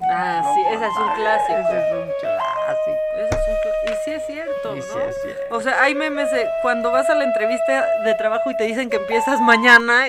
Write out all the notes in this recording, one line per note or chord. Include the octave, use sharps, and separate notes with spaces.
F#5
G#5
G#5
A5
C6
A5
G#5
E5
E5
D#5
C#5
C#5
E5
C6
D#5
C#5
C5
C#5
D#5
E5
C#5
A5
A5
C6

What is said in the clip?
Ah, sí, ese es un clásico. Ese es un clásico. Ese es un cla- y sí es cierto, Y ¿no? sí es cierto. O sea, hay memes de cuando vas a la entrevista de trabajo y te dicen que empiezas mañana